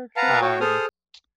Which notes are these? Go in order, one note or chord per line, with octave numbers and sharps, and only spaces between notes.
B4 F5 F#5 A5 A#5
F#4 C#5 G5
G#4 A4 C5 D#6 F6